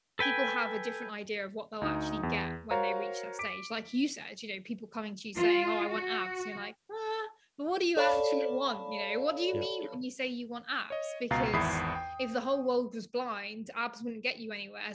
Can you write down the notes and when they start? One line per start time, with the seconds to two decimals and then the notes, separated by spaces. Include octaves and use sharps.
0.19 A4 B4 G5 G#5
1.81 D2 D#4 D#6
2.23 E2
2.71 F#4 A#4 C5 C#5 F5 A#5
3.39 D6 B6 D7
5.37 F4
5.91 F#4
7.97 A4 C#5 D5 F5 A5 B5
10.90 C#5 D#5
11.31 C#2 B2 F5 A#5 A6 C7
11.53 G#1 E2 E4 B5 D#6 C7
11.96 G5